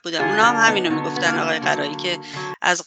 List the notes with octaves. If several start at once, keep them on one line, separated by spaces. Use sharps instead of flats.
D3 F#3 F4 G#4
D4 F4
B3 D#4
D3 F#3 B3
B3
A#3
D3 F#3
D3 F#3